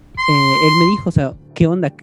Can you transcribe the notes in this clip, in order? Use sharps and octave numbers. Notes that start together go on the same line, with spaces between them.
C6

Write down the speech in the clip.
eh, él me dijo, o sea, ¿qué onda?